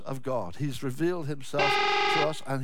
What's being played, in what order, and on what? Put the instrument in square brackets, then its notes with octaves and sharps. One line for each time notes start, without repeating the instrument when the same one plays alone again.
[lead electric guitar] G4 G#4